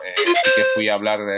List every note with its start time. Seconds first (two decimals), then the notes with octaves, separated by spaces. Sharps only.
0.17 G#4
0.26 F4
0.35 F5
0.43 C5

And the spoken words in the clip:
eh, sí que fui a hablar